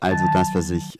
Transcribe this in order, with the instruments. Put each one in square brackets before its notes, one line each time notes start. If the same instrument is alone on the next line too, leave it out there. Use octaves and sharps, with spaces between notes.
[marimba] D#3 F#3 A5 A6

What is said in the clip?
also das, was ich